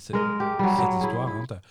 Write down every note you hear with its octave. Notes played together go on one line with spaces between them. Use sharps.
G#3 A#4 D#5
G4
F#3 G3
F#3
E4 G#4
E4